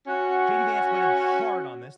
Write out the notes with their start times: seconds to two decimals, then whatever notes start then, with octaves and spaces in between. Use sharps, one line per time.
0.07 C#4 F#4